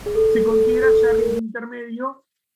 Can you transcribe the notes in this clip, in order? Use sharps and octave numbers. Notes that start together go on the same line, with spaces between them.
G#4
A4
A4
A4
A#4